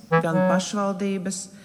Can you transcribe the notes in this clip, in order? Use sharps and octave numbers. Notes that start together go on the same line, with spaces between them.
E3
F#3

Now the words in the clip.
gan pašvaldības,